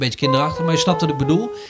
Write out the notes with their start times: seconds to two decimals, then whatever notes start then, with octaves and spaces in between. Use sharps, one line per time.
0.24 C5
0.56 B4
0.89 A4
1.22 G#4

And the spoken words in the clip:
beetje kinderachtig, maar je snapt wat ik bedoel.